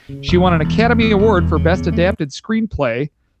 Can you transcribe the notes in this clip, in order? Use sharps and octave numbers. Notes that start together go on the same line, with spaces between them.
C#3
E1
E1
E2
E1
E2
E1
E2
C#3
E2
A3